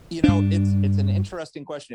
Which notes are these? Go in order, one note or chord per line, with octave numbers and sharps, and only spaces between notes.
G2 D4